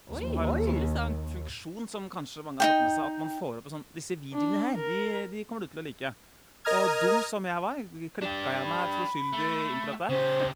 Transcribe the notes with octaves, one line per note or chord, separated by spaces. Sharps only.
D#2
D#4 F4 G5
D4
A#4
A#4 D#5 A#5 D#6 F6 G#6
D4 G4
B5
A3
C#3 G4 C5